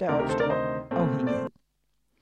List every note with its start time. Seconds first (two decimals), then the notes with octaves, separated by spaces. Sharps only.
0.09 D2 C3 D#3 A#4 D5
0.19 G4 A#4
0.29 A4 C5
0.39 A#4 D5
0.50 C5 D#5
0.91 A#2 A3 C4
1.27 D5
1.32 C5